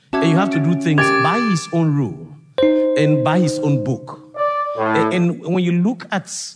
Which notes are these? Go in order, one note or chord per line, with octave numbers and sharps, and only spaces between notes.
C#4 F#4 E5 A5 D6 G#6
A6 D7
G4 A#4 G5 D6 G#6 A6 D7
D#4 C5
D5
A2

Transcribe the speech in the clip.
and you have to do things by His own rule and by His own book. And when you look at